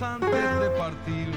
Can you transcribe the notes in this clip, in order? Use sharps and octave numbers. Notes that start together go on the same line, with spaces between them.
F#4
G#4
C4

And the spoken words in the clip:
antes de partir.